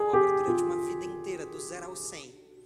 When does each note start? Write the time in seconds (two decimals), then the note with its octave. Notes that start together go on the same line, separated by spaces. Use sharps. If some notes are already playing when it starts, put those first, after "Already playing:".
Already playing: G#4
0.13 G4
0.48 F4